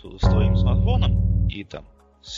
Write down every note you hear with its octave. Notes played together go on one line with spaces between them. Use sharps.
A1 F#2